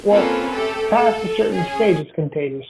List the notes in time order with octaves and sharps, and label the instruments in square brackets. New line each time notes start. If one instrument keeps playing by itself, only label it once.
[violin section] A#3 C4 C#4 F4 A4 B4
A3 G4 A4
A4
C#4 G#4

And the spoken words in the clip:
Well, past a certain stage, it's contagious.